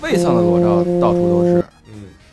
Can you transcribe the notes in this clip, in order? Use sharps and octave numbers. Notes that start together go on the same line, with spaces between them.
F3
F3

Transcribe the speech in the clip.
魏桑的裸照到处都是，嗯，